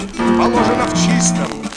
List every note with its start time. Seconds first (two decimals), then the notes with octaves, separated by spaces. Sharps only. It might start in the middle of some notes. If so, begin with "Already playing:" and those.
0.19 F2 F3 A#3
0.56 A2 A3 D#4
0.95 F3